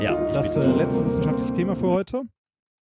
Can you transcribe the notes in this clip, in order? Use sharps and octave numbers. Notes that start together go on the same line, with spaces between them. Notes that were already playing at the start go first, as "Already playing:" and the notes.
Already playing: D2 D3 G3 D#4
F4
A#3
D2 C3 G3 C4
A#3
C4
A#2